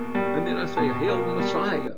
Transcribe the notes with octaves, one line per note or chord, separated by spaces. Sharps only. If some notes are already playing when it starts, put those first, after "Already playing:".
Already playing: E2 B2 A#3
G3
E2
B2 A5
A#3
G3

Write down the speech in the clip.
And then I say, hail Messiah.